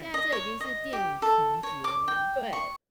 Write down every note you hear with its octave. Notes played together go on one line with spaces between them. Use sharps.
D#5
C#5
D#5
G4
A4
C#5
D6
G5
C#6